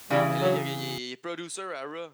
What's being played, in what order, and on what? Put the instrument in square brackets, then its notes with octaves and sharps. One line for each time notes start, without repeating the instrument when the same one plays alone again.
[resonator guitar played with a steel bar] C#3 E3 [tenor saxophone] G3
[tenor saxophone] F#3